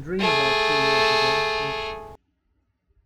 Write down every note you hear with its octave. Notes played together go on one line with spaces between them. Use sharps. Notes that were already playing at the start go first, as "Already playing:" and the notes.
A3 G#4